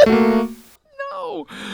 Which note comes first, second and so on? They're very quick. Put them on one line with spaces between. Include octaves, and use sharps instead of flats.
A3 F#4 A#3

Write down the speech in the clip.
no.